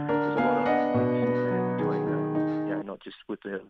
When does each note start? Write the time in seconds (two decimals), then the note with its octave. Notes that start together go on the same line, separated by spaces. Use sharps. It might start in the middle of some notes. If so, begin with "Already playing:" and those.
Already playing: D3
0.09 D4 A#4
0.37 B3 F5 G#5
0.66 D4 D#5 F#5
0.94 B2
1.22 B3
1.51 F#3
1.79 D#3 G#4
2.07 D#3
2.35 D#4